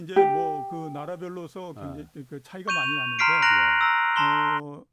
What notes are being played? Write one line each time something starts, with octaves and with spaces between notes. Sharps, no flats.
G4
C#6 G6 D#7 F7
F7
A#5 C6 F6 B6 C7 D7
A#5 F#6 A#6 D7 F7 F#7
A#5 E6
A5 A#5 C6 G7